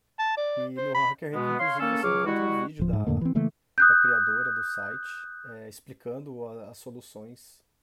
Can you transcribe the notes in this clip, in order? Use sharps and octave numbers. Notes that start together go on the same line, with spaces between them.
A5
D5
C5
B5
B2 G#3 B3
C#5 F5 C6
A#3 C#4 A4
C#2 F#3 G#4 C#5 D6 F6
G3 G#3 E4 F#4
D1 F3
G#2
F2 A2 D3 A#3
E3 C4
C#3 E3 A3 A#3
D#6 F#6 G6